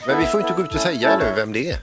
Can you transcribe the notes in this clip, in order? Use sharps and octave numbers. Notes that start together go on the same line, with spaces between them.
D#5
B3 E4 A4 E5
B3 E4 A4
A3 C#4 E4 A4
A3 C#4 E4 A4 A5
C#5